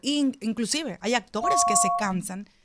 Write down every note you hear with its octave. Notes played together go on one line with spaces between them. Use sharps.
F5 C#6